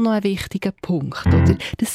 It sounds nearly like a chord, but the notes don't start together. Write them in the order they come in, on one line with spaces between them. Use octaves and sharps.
F2 C3 E3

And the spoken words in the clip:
noch ein wichtiger Punkt. Oder? Das